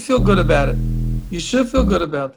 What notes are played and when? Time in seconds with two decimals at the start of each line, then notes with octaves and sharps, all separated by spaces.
0.18 E1
1.77 A#1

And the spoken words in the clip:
feel good about it. You should feel good about